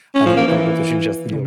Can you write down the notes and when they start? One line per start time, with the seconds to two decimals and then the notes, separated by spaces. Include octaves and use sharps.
0.15 C#4
0.26 F3
0.37 A#3
0.48 E3